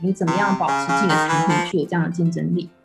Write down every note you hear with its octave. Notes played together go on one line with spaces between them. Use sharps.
C3
C#3
C#3
D#3
E3
F3